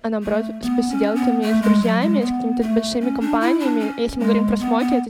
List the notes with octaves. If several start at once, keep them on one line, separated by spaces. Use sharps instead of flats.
A3
B3
C#4
B3
A3
G#3
F#3
G#3
B3
A3
C#4
D4
E4
D4
C#4
G#3
B3
B3